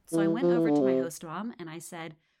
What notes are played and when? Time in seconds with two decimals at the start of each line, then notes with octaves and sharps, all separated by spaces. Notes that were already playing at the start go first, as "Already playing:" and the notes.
0.13 E3
0.42 F3
0.55 E3
0.67 D3
0.81 C3